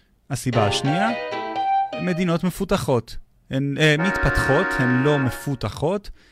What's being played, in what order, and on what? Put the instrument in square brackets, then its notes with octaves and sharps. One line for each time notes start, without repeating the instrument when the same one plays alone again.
[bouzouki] C3 G#3 D4 F4
C#4 G4 C5 F5
D#4 B4 D#5
A3 E4 G4
G5
D#5
[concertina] C#4 D#4 F4 F#4 A#4 C#5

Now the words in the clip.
הסיבה השנייה, מדינות מפותחות. הן אה, מתפתחות, הן לא מפותחות.